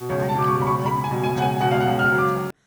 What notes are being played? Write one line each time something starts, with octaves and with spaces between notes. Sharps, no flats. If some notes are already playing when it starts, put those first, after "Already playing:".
Already playing: B2
C#2 C#5
A5
B2 D6
C#6
C#2 B5
C#6
C#2 B5
G#5
B2
G#5
C#2 F#5
G#5
B2 F#5
F5
F#5
C#2
F6
F#3
D6